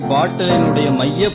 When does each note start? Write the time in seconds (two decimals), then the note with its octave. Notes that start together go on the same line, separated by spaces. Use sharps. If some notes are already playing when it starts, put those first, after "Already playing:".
Already playing: C3 F3 A3 F#5 G5
0.49 B2 G3 A#3 C#4 F5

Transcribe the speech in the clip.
பாட்டிலினுடைய மைய